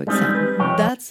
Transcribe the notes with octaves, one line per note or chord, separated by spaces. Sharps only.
G3 G#3 C4 D#4
B4
C2 F2 C#5 G5